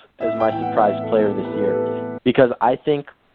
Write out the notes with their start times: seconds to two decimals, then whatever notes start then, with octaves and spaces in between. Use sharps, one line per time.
0.20 A2 E5
0.40 G5
0.51 E3 B3
0.62 F#5
0.82 A2 E5
1.03 A4
1.14 E3 B3
1.23 G4
1.44 A2 B4
1.52 A4
1.62 G4
1.69 A4
1.76 E3 B3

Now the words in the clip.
as my surprise player this year because I think